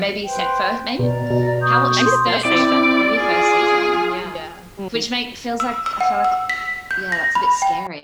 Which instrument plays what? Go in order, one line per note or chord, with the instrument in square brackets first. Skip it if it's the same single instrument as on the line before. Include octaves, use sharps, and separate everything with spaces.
[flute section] B4 C5 G5
[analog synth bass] B2 [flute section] D5 A#5
[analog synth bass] B2
[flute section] C#6 D#6 G6
C6
[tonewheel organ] C4 E4 D6 [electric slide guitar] D5
[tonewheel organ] F4 [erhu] G#4
[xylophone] E6
E6
F#5
E6
B6
G6
A#6
B5
G5